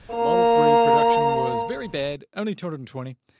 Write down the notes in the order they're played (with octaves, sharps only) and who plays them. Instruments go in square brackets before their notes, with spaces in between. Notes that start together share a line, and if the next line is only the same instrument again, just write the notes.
[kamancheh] A#3 A#5